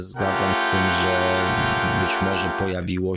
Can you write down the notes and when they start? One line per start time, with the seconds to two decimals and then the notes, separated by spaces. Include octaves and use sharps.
0.17 A3 C#4 F4 G4 A#4 F#5